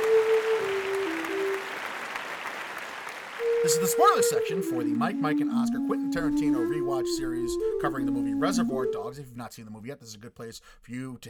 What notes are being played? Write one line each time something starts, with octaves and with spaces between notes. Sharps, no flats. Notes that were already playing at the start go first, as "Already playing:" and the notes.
Already playing: A4
G4
G4
E4
G4
A#4
A4
G4
E4
D4
A#3
C#4
D4
A#3
C#4
D4
D4
D4
E4
F4
E4
F4
A4
G4
E4
C#4
A#3
G4
A4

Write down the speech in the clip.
This is the spoiler section for the Mike, Mike, and Oscar Quentin Tarantino rewatch series covering the movie Reservoir Dogs. If you've not seen the movie yet, this is a good place for you to